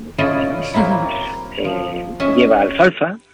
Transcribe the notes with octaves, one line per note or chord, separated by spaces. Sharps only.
C#4 E4 F4 A4 D5 D#5
F#3 A#3 C4 E4
F3
C#4 D#5 E5